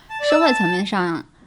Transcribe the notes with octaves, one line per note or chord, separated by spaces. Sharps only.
A5
D5
E6
A5